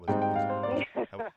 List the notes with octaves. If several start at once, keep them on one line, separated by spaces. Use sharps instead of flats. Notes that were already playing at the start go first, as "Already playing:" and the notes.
G#2 G3 C4 D#4 G5
G5
F5
C5
D5